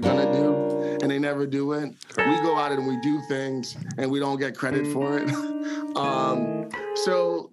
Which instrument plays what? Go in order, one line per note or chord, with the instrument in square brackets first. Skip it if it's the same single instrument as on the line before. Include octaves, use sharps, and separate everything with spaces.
[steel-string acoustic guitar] C#3 G3 D4 F4 A#4
[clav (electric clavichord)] A4 [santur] G#5 A#5
[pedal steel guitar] D3
D4 D#4 A#5
D#3 A3 E4 D#5 G#5
G#4 A4 C5 B5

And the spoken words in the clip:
going to do and they never do it. Right. We go out and we do things and we don't get credit for it. um, so